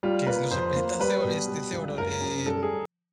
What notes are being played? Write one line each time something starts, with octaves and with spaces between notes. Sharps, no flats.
G3 F4
A#3 B4
F2 C5
A#3
G3 B4
B2
G3
C#2
F#1 A#4
F#2
G3 A4
G#4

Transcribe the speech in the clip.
que los representa Theo- este Theodore, eh,